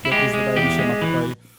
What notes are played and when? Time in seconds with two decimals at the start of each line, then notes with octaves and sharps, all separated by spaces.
0.05 E4
0.11 G#3 G4
0.34 G#3
0.56 E2 G4
0.79 G#3
1.02 E3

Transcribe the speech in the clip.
Piotruś wydaje mi się ma tutaj,